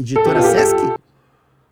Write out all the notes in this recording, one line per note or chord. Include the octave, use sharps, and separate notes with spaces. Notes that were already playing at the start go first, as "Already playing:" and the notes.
A4
G4
F4
G4
A4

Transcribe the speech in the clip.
editora Do... Sesc.